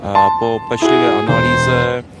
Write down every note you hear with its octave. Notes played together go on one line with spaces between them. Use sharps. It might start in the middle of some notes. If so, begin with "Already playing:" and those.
A5 C6
E4 F#4 G#4
E1 C5